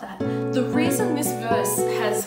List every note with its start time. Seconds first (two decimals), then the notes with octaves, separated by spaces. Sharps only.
0.20 B2 A3 C#4
0.73 B3
0.85 C#4
0.99 B3 D4
1.25 D4 F#4
1.51 G#4 B4
1.78 F#4 A4